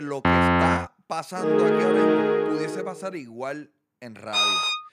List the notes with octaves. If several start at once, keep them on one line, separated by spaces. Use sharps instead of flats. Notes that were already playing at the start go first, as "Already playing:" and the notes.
F2
D#3 A3 F#4 G#4 A#4 D#5
D#6